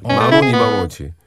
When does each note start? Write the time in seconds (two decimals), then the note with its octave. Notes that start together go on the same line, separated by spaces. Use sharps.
0.09 C#4
0.20 A3
0.31 E4
0.42 G#4
0.53 B3